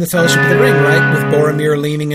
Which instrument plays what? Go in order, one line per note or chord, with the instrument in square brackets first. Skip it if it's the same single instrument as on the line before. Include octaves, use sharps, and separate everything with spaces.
[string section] C#3 G#3 B3 [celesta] F#6
[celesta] A6
G#6
F#6
F#6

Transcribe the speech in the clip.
the Fellowship of the Ring, right, with Boromir leaning